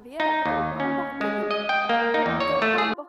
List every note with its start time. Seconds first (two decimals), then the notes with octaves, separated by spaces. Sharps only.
0.20 D#4
0.46 D#2
0.80 C#4
1.21 G#3
1.51 D#5
1.69 G5
1.89 A#3
2.14 D#4
2.26 E2
2.40 C#5
2.62 A3
2.78 G#4